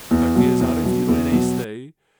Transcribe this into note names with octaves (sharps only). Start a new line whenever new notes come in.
E2
B2 F#3
E2
B2 F#3
E2
B2 F#3